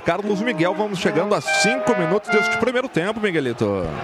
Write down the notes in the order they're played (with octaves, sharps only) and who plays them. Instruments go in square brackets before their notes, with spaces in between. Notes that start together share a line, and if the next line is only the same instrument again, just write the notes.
[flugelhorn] D#4
G#3
[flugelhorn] D#5 [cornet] G5
[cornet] B3
[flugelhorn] A3 [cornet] F5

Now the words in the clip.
Carlos Miguel, vamos chegando a cinco minutos deste primeiro tempo, Miguelito.